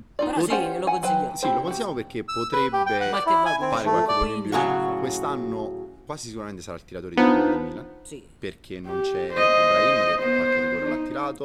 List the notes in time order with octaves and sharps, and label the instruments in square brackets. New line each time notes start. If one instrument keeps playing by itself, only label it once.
[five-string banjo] D#4 F4 D5
C#4 F4 G4 C5 F#5
F#5 G#5
F#3 B4 C5 G5
C4 E4 G4 C5
F#4 G4
[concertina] E6
B4
G4
G5
F#5
D5
E4
G#5
C4
A3
D5
[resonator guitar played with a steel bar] A2 C#3 F#3 F#4
[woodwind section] F3 D4 D#4 [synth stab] B3
[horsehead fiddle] G4
C5 D#5
B3 C5
D#4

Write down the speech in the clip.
Però pot- sì, lo consigliamo. Sì, lo consigliamo perché potrebbe va, 15 fare qualche gol in 15 più. Quest'anno quasi sicuramente sarà il tiratore di rigori del Milan. Sì. Perché non c'è più Brahim che qualche rigore l'ha tirato.